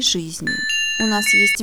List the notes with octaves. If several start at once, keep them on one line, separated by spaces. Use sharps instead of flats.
A6
F7
A6
C#7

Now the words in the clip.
жизни– у нас есть